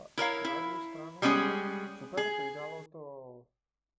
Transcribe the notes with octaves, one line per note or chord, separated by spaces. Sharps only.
E4 A#4 C#5 F5
E4
G3 G#3 B3 C#4 G#4
G#4